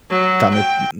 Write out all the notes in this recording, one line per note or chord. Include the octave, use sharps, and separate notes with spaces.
F#3
G5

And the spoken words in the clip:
tam je